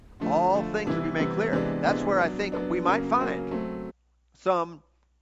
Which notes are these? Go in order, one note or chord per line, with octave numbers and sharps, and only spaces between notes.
D3 F3 A3
D3 F3 A3
C3 E3 G3 B3 E4
C3 E3 G3 B3 E4
C3 E3 G#3 B3 D4
C3 E3 G#3 B3 D4
F#3 B3 D4
F#3 B3 D4
C#3 F#3 A#3 C#4
C#3 F#3 A#3 C#4
F#3 A3 C4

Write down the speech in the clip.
All things will be made clear. That's where I think we might find some